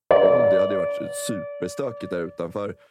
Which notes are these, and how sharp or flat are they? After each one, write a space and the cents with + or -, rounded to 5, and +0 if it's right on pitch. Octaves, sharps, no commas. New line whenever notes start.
D5 -30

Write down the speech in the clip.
Och det hade ju varit superstökigt där utanför.